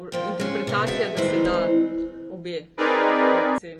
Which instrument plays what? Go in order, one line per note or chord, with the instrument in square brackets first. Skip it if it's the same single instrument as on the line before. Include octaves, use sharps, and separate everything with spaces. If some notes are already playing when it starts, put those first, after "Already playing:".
[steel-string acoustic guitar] A#2 F3 G5
G#3 C#4
C3 B3
F#4 G#4 A4 D#5 E5 G5
D#3 E3 G3 G#3 C4
[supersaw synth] C4 D#4 G#4 A#4 B4 D5